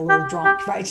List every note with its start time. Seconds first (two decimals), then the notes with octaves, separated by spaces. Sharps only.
0.09 G4
0.45 G4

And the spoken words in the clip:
little drunk, right?